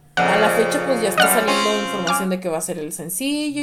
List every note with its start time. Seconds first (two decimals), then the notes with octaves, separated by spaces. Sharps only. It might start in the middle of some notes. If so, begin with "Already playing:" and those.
0.17 F2 A#2 C#3 F#5
1.18 F#2 G3 D#5 F#5 F6
1.47 C4 C#4 F4
2.07 G#5 D6 F6